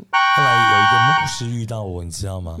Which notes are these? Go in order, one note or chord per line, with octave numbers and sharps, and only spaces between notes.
G5 A#5 C#6 F#6